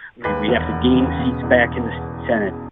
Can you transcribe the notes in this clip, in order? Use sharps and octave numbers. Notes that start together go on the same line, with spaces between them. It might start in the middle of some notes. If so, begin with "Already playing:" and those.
D#2 B4
E1
E1
C#3
B2
E2